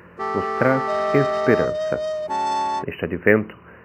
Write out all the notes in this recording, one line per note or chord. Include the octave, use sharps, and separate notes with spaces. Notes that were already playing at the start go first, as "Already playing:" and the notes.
A3 G4 A4
D#5
G#3 C#4 F#4 A5